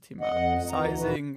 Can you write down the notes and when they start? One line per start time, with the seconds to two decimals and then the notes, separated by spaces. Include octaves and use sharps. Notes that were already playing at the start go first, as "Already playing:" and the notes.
0.21 F2 D#5 F#5
0.70 D2 E3 A#5
0.99 A#2 C#3 E3 F#4 B4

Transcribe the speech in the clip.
Thema Sizing